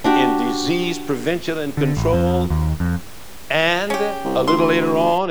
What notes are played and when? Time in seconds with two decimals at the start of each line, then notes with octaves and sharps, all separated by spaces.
0.04 D4 F#4 G4
1.77 D3
1.97 A1
2.13 F2
2.50 D#2
2.80 F2
3.90 C#4 G4
4.24 C2
4.48 D2 C6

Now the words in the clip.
in disease prevention and control. And a little later on,